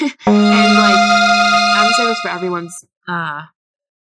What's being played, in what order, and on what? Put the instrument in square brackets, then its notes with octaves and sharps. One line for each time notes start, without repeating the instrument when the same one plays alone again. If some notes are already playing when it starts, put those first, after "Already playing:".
[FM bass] G#3 [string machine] F5 D#6 F6